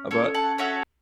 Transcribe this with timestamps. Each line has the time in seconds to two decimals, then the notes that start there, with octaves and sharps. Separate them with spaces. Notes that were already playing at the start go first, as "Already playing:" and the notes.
Already playing: C#4
0.11 A4 C#5
0.34 F#5 A5
0.58 C#4 F#4 A4 C#5 E5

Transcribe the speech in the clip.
Aber,